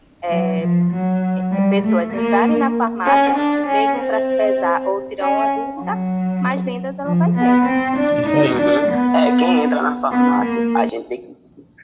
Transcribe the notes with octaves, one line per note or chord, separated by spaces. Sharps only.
F#3
F3
F#3
G3
A3
A#3
C#4
D4
C#4
C4
C#4
F#3
F3
B3
C4
D4
D#4
D4
B3
B3
A#3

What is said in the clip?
é, pessoas entrarem na farmácia, mesmo para se pesar ou tirar uma dúvida, mais vendas ela vai ter. Isso aí. Uhum. É, quem entra na farmácia, a gente tem que.